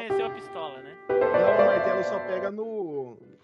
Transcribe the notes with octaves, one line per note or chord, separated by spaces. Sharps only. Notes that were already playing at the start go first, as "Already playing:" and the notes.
G4
G4 B4
A4 C5
B4 D5
C5 E5
D5 F5